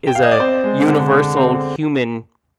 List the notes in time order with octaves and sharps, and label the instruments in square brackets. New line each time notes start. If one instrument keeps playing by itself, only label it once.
[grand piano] G5
F5
D#5
D5
C4 C5
G#3
D3
D3
C4